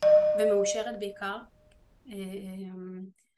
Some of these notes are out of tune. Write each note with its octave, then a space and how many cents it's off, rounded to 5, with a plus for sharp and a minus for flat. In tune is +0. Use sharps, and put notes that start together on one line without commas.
D#5 -40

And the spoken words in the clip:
ומאושרת בעיקר. אמ,